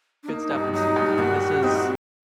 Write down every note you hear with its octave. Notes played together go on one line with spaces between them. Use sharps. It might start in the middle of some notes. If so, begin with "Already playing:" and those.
D4
A#3 D#4
G2
F#3 D#4
G2
A#2 F#4
G3
C4 D#4
F#4